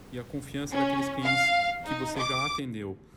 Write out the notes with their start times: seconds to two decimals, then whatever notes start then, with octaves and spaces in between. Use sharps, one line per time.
0.73 C#4
1.24 F5
1.86 D#4
2.18 D6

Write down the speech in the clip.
e a confiança daqueles clientes que você já atendeu.